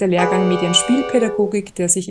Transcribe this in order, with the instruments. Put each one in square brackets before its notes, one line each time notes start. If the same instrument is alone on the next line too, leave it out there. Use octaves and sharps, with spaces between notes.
[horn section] G4 D5 F#5 [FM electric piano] G#4 B4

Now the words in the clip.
der Lehrgang Medienspielpädagogik, der sich